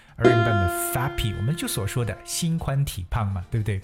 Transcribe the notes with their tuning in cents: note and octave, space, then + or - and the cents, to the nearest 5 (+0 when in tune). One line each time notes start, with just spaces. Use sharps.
F4 -20